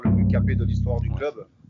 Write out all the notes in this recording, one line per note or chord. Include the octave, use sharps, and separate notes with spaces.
C2 G2 F#3 A3